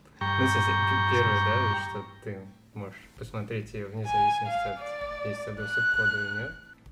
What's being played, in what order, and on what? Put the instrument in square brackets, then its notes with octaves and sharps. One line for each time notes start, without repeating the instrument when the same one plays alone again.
[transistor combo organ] G2 G5 A#5 C#6
[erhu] G#5
F5
D5
F#6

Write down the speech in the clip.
Ну, кстати, первое, да, что ты можешь посмотреть ее вне зависимости от есть у тебя доступ к коду или нет.